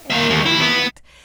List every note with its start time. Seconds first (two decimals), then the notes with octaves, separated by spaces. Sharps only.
0.10 A#3 E5
0.30 D#2
0.46 E4
0.60 B3